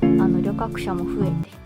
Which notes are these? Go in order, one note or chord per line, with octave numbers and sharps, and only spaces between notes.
C#3 E3 A3 C#4 F4
C#3 E3